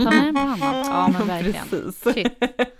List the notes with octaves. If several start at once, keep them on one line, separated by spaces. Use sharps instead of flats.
D#4
C#4
C#4
C4
C#4